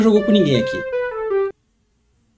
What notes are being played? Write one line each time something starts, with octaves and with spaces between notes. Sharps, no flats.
D5
C5
B4
A4
G4